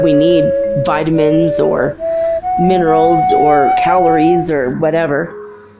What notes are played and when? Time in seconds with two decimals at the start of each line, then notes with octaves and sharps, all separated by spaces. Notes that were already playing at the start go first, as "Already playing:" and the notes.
Already playing: C#5
1.14 D5
1.99 E5
2.43 F#5
2.86 F#5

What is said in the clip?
we need vitamins or minerals or calories or whatever.